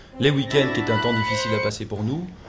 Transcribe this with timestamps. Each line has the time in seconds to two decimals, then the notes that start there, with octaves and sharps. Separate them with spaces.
0.13 C4
0.49 D4 E4 F#4 E5 A6 A#6
0.86 B5 F#6
1.24 C5 C#7